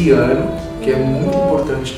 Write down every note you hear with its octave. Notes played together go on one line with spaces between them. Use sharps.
E4
A3
C#4